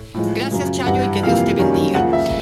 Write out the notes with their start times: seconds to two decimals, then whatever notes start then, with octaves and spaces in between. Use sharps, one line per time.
0.14 A2 F3 G#3
0.50 F#2 C#3 F3
0.86 G2 E3 G3 F#5
1.23 F2 C3 E3 G3 A#3 F5
1.59 F#2 D#3 G3 A#3 C#4
1.95 C#2 C#3 F3 A#3 F#5
2.13 E5